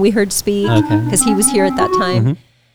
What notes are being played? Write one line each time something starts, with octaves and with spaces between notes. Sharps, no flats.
E4
D#4
D4
D#4
D4
C4
C#4
C4
C#4
C#4
C4
F#4
F#4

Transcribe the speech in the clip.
we heard speak Okay. because he was here at that time Mhm.